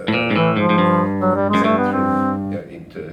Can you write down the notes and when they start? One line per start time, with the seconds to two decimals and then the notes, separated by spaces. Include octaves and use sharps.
0.08 A2
0.14 A#2
0.30 G#2
0.35 A2 E3
0.57 G#2 F3
0.69 G#2
0.78 G2
1.21 F#3
1.35 G3
1.49 F#2 G#3
1.64 G2 A3
1.78 B3
1.92 C4